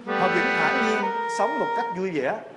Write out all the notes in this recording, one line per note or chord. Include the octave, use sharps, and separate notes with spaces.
G3 A3 B3
A#4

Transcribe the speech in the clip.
họ vẫn thản nhiên sống một cách vui vẻ,